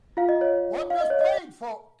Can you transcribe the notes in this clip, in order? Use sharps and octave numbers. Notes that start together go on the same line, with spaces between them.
F4 F5
D#5
C#5
F5
D#5
C#5
D#5